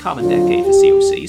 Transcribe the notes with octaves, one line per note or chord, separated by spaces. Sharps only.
F2 D3 F#3 F4
G4